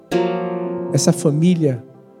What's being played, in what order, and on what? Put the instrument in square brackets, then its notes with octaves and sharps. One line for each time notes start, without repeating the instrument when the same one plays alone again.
[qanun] F3 F#3 A#3